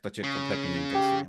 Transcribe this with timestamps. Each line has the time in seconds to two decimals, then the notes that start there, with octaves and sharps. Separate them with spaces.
0.23 C#3
0.95 G4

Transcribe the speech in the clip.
to cię kompletnie nie interesuje.